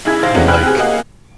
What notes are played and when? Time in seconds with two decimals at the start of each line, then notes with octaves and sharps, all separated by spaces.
0.05 B1 F#2 E4 G#4 G#6
0.22 A1 G#2 C5 F5 A#6
0.34 A2 C3 E3 G#3 C#4 F#4
0.48 G5 G#5 B5 F6 F#6
0.63 C4 G4 G#4
0.77 A#3 F#4 G#4 D#5 F5 F#5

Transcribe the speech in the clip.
the like